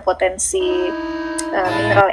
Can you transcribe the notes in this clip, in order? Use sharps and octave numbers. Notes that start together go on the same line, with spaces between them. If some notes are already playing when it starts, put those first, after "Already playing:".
D#4 E4
A2 G#3 E4 F5 A5 A6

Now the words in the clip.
potensi uh, mineral